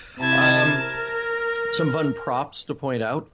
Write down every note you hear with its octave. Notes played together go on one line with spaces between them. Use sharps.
C3 E4 A5 G#6
A#4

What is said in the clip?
Um, some fun props to point out.